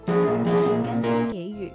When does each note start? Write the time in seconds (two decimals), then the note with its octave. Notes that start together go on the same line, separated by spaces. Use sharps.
0.08 F3 G#4
0.28 A#2
0.46 F3 G#4
0.65 A#2
0.84 A#2
1.03 A#2 A#4